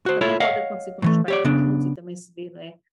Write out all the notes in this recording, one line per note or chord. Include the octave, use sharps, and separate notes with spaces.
F#4 C5
E4 F4 A4 C#5
C#5 D#5 F5 F#5
A2 E3 A3
G4 C#5 D5
C#3 B3 D4